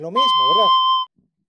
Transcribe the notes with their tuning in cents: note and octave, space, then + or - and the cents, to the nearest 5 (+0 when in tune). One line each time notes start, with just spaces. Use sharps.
C6 -15